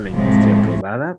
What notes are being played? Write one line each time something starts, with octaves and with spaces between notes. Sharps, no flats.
A2 C3 F3 G#3 A3